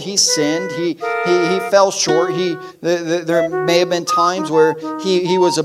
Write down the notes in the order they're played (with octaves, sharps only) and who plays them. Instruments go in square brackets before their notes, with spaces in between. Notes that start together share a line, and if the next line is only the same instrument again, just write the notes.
[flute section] B4
A4 A#4 F5 D#6
[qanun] F#4
[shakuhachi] E5
F#4
D#6
D#4
A5
D#4
A#5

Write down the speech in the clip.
he sinned, he, he, he fell short. He, the, the, there may have been times where he, he was a